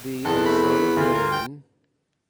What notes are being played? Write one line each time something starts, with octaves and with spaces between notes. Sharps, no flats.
F1 E2 B3 A4
A3 B5
F#3
D2 F4
A#4
G5